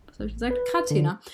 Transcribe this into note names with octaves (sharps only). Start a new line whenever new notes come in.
A1
B4
D3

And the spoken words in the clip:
Was habe ich gesagt? Cratena,